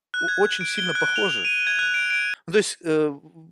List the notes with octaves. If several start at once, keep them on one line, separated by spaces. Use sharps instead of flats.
F#6
G#6
D7
G7
F#6
F7
F7
D#7
G#6
F#6
D7
D7